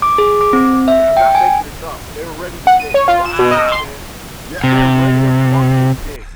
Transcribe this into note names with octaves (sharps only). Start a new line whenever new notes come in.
D6
G#4
D6
C4
E5
G5
G#5
F#5
D#7
C#5
F4
E7
B2
D#5
C6
C3